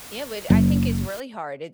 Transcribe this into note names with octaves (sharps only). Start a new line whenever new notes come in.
F#1